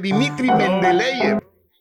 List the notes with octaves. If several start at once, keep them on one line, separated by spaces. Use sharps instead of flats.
D3
G3 C4 F#5
F3 F#5
G#3 C4 E5